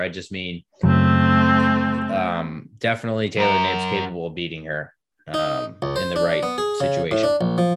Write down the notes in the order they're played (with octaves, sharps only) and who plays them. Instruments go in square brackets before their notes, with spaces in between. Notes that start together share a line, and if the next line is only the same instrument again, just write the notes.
[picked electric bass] F#2 C#3 F#3 [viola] A3 C4
[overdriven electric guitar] F#2 A#4
[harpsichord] D#4
C#2
C5
D4
B3
G#4
C#3
A2
D4
A#1
F3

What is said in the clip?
I just mean, um, definitely Taylor Knibb's capable of beating her, um, in the right situation.